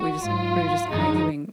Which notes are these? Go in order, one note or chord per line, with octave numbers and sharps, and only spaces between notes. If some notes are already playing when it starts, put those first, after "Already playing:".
Already playing: F#4
G#2 F#3 F4
F#2 D3 G#3 D#4